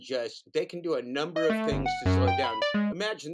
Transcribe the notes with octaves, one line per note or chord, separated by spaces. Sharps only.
D#5
A3
G1
F#5
F#2
G5
B5
D5
G#3